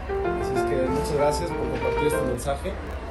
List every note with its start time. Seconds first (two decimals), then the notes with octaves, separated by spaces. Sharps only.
0.09 G4
0.24 F3 A3 F4
0.40 G4
0.56 A#2 F4
0.87 F3 A3 A4
1.18 C3 A4
1.50 D#3 A3 A#4
1.81 C3 A#4
1.97 A#4
2.12 D#3 A3 C5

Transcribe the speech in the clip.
Así es que muchas gracias por compartir este mensaje